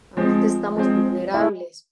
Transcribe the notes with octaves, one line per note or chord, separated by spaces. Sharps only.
F3 G#3 C4
F3 G#3 C4
A3 E4 A4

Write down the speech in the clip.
Ahorita estamos vulnerables